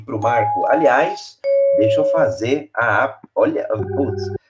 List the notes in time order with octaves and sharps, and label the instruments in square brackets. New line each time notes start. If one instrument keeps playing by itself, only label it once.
[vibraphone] G#5
C#5
[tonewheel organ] G2 F#4 G4